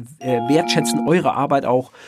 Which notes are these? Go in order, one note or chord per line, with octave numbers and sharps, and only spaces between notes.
F5
F4 G#5
F4
A#3
A#3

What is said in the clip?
äh, wertschätzen eure Arbeit auch